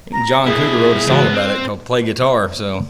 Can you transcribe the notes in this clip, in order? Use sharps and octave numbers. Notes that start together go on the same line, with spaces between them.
A#5
B2 E4 G#4
G#2 C#3 E3 B3 F#4
C4 F#6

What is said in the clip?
John Cougar wrote a song about it called Play Guitar, so.